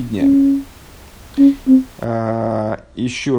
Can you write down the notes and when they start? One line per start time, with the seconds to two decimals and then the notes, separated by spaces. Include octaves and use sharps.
0.20 C#4
1.39 C#4
1.68 C4